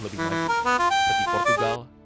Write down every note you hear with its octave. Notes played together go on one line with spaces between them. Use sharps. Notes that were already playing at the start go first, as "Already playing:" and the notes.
E3
E3
A#4
B3
F4
G5
F4
D5
G#4